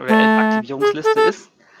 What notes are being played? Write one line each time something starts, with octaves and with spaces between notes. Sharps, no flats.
A3
G#4
A4
A4